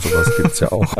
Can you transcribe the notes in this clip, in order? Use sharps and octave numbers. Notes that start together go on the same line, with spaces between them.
A#4